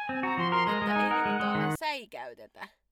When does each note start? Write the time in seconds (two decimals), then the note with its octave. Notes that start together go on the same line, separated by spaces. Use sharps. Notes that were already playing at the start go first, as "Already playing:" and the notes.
Already playing: G#5
0.09 C4
0.23 F#4 A#5
0.38 F3 C6
0.52 A#4 C6
0.67 G#3 A#5
0.82 G#3
0.89 G#5
0.96 D#4
1.10 A#4 F#5
1.25 G#3
1.40 G#3
1.55 D#3